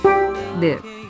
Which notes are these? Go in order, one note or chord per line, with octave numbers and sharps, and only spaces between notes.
G4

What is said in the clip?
ね、